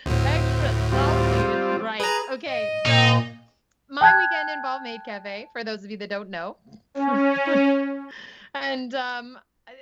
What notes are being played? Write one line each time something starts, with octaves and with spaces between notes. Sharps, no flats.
D2 A2 C4
G3 C4 F4
G#4 B4 A#5
D#5
A#2 D#4
G5 A5 F#6 G#6
C#4